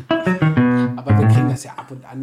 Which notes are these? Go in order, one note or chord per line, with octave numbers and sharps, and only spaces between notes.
E4
F#3
D#3
B2
G#2
A2
B2